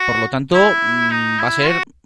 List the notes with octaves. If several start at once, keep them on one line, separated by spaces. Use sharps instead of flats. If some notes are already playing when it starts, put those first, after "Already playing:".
Already playing: F#4
E4
D#4
E4
F#4